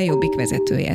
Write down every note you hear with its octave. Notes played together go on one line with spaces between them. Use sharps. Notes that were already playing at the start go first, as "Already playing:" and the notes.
Already playing: C#5
G4 A#5
D#4
D#4
G4